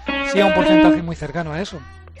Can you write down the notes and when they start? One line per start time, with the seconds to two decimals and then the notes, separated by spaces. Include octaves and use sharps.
0.08 C#4
0.37 D#4
0.60 D4
0.65 D#4